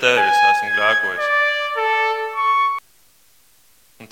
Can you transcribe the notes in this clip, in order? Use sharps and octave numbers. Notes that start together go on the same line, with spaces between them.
G#5
G#6
D5
A4
C#6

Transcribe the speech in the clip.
tevi es esmu grēkojis. Un